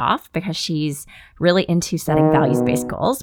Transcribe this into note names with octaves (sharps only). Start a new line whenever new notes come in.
D#3
B2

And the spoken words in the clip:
off because she's really into setting values based goals,